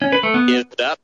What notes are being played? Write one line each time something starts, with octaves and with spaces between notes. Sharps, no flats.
C#4
B4
A3
B3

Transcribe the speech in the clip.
Gives it up.